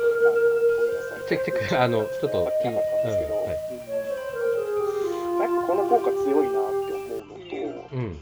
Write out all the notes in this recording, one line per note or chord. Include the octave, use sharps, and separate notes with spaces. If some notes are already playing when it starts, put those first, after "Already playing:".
Already playing: A#4
C5
D#5
C#5
C5
A#4
G#4
G4
F4
G4
F4
G4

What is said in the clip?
あの、ごめんなさい。あのちょっと分かってなかったんですけど、うんはいうんまあやっぱこの効果強いなって思うのと、うん。